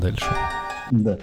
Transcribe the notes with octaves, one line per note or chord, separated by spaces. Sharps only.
D4 G4 G#5
A#5
A#5
G#5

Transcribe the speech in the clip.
дальше. Да.